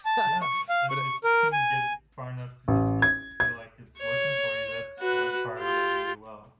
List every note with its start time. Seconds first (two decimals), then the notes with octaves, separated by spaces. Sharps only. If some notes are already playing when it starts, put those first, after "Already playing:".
0.05 A5
0.42 C#6
0.69 F5
0.90 C#6
1.24 A#4
1.53 G#5
2.68 A1
3.02 G#6
3.40 G#6
3.99 C#5
4.99 F#4 B4
5.58 F4 G4